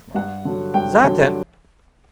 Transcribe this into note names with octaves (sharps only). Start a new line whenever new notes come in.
G2 F#5
D3 F#3
G2 G5
D3 F#3